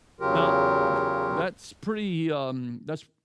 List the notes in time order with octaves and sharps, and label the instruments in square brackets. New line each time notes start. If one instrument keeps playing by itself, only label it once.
[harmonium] E2 C#3 F#3 F4 G4 A#4